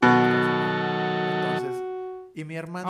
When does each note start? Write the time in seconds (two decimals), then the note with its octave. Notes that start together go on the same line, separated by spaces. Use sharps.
0.02 B2 D#3 F#3 F#4 A4